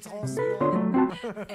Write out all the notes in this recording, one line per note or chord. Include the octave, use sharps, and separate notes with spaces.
C3
A4 B4
D3 B3 F4 C#5 C6
F#3 A3
C4 F#4 A5